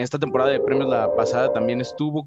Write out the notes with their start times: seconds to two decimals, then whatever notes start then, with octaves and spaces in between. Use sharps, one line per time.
0.23 G4
0.34 G#4
0.44 C5
0.53 A#4
0.64 G#4
0.74 C5
0.85 C5
0.95 D5
1.06 C5
1.16 A#4
1.27 C5
1.36 D5
1.47 C5